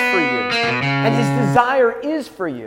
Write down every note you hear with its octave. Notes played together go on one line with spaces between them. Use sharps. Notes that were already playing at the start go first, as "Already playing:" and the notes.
Already playing: B3
A#3
C#3
B2
C#3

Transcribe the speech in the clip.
for you and His desire is for you?